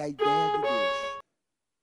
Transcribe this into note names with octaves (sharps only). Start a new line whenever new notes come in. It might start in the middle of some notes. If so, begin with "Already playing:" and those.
G#4
C#5